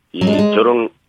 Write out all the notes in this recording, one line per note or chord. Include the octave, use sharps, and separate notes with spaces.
F#3
G#3
D4
G#3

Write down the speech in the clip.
이 결혼